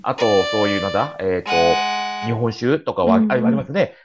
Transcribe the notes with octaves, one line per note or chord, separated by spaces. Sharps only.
D5
G#3 F#5